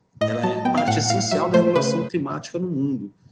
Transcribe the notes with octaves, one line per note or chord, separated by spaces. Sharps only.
A2 D#5
F#3 A5
B3 G5
F5
A2 F#5
A2 F5
F#3 E5
A3 C5
C#3 B4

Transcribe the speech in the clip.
Ela é parte essencial da regulação climática no mundo.